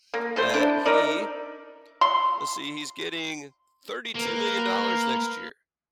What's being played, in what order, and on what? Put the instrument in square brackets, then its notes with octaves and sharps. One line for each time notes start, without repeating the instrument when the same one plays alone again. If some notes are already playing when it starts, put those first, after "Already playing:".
[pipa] A#3
E3 A3 C5
D4 E4
D#4 A#4 D5 E5
C6
[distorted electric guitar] A#3 [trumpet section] A#4 B4